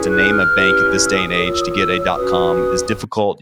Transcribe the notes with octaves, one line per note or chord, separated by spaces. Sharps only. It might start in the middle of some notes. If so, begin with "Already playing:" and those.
Already playing: C#4 E4 G#4 B4
F#6
F6
C#4 E4 G4 B4
F6
E6
D#6
F4 A#4 C#5 D#6
E6
D#6
E6
E6
E6
C#4 F#4 B4 D#6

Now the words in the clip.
to name a bank at this day and age to get a dot .com is difficult.